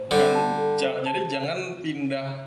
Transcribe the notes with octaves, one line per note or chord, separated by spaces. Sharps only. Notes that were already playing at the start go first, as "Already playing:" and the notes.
Already playing: C5
D3 G3 A4
A5
A4
C5
A5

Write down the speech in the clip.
Bukan bu- ja- jadi jangan pindah